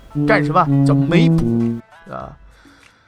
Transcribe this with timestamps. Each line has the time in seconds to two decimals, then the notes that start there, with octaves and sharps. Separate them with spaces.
0.16 D3
0.67 C#3
1.08 E3
1.41 A#2